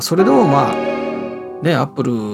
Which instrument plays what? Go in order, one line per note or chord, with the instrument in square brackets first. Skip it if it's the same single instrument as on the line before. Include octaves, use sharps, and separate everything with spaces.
[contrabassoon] D#2 [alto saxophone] C#4 [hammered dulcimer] F#4 F#5 G#5 [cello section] C#5 D#5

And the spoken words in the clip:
それでもまあね、アップル、